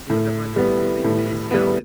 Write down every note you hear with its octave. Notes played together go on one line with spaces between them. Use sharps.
A2
G3 B3
A2
G3 B3